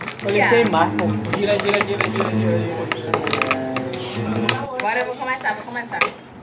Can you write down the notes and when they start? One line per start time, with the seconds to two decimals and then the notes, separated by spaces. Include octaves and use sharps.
0.22 A#2
0.61 G#2
0.90 G#2
1.01 A2
1.26 B2
1.52 B2
1.79 A#2
1.86 B2
1.94 A#2
2.05 A2
2.32 A2
2.59 B2
3.07 E3
3.14 D#3
3.21 D3
3.29 C#3
3.36 C3
3.76 B2
4.16 A#2
4.25 A2
4.35 A#2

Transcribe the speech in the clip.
Ele tem mais, pô. Gira, gira, gira, gira, gira, gira, gira. Agora eu vou começar, vou começar.